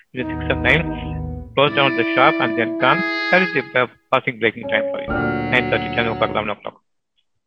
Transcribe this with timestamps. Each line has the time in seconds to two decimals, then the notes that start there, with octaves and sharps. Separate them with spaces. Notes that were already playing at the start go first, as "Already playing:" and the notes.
0.18 A1 D#2 B3 D#4
1.67 E4 D5
2.80 G#4
4.63 C#4 C#5
5.08 D2 A#2 F#3 D5 G5 F6